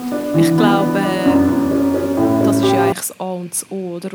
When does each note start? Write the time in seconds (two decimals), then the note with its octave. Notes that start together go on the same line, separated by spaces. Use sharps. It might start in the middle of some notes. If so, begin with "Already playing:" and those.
Already playing: B3
0.12 D4
0.34 E3
0.58 B3
0.80 D4
1.03 D4
1.25 F#2
1.49 F#2
1.71 C#4
1.94 C#4
2.17 A2
2.41 C#4
2.63 G4